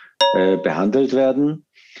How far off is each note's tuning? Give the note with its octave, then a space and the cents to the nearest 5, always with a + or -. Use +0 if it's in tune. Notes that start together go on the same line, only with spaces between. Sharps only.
C#5 +0 A#5 +30